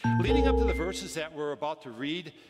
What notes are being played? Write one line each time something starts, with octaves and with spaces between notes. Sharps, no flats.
A#2 A#3 A5 G6
B1 C4 A4 A#4 G#5
C7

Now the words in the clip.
Leading up to the verses that we're about to read